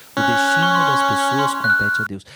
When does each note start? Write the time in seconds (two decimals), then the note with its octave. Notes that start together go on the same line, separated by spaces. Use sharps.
0.17 C#4 F#6
0.32 F#6
0.48 F#6
0.63 C#6
0.75 C6
0.87 C#6
1.39 C6
1.64 F#6
1.70 F6